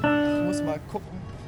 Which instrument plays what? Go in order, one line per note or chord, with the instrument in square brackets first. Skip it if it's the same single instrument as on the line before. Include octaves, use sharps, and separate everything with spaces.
[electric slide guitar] D4